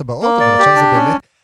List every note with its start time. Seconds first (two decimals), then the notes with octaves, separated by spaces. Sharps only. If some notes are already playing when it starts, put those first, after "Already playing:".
0.22 A#3
0.40 D5
0.59 G4
0.76 D4
0.94 C#4